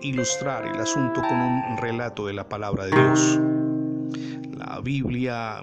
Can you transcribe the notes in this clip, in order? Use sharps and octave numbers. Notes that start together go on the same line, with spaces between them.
C5 C7
E4
G5 A5 A#5
C3 D#3